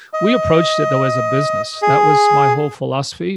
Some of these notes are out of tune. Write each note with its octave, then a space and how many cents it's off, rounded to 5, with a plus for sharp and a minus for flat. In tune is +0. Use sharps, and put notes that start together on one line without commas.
D#5 +15
G#4 +0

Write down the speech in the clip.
we approached it though as a business. That was my whole philosophy.